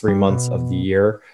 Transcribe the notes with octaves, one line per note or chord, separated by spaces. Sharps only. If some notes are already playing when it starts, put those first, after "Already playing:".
G3
B2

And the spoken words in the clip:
three months of the year,